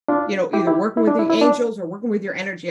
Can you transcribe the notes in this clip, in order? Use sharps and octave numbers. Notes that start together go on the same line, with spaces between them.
D4 F4
E4 G4
E4 G4
E4
D4
E4
E4
D4